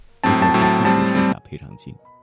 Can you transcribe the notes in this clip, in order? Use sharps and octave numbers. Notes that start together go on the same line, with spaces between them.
A2 F#3 C4 A5
A5
A2 F#3 C4
A5
A2 G3 C4 A5
G3 C4